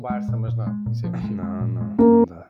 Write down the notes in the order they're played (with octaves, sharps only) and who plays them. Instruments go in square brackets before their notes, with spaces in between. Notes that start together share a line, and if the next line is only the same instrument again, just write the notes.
[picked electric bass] G#3
A#2
A#2
G#3
A#2
F3
G#3
G#3
A#2
G#3
[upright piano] A#3 A#4 [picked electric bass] C#4